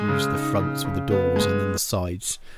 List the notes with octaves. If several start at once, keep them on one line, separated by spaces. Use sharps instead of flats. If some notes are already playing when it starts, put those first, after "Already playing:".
Already playing: G#3
C#3
D#4
C#3
C#3
B3
G#3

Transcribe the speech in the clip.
used the fronts with the doors and then the sides